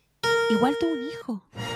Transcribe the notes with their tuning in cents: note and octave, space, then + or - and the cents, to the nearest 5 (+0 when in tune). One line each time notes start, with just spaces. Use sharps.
A#4 -10